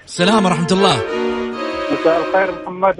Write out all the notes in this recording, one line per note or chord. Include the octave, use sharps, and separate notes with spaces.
A#3 F4 A4
F4 G4 A4 C#5 E5 G5
A#3 D4 F#4 A#4 B4 D#5
D#4 E4 F#4 C5 C#5 D#5